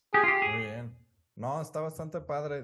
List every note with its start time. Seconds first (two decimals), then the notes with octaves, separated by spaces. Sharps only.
0.14 G4 G#4
0.24 F4
0.28 G4
0.42 G#4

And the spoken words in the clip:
Muy bien. No, está bastante padre.